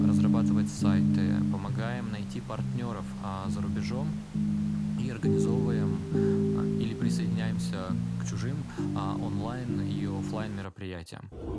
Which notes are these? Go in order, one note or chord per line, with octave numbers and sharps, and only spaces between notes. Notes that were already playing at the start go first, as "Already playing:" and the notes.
Already playing: G2 D3 G#3 D4
G2 D3 G#3 D4
C2 C3 G3
C2 C3 G3
F2 D#3 G#3
F2 D#3 G#3
G2 D#3 G#3 C4 G4
G2 D#3 G#3 C4 G4
C2 A#2 F3 A#3
C2 A#2 F3 A#3
G2 D3 G3 D4 F4
G2 D3 G3 D4 F4